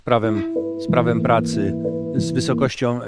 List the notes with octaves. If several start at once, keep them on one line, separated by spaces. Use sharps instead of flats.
E4
B4
E3
A#3
E4
B4
E3
A#3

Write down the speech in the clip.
prawem, z prawem pracy, z wysokością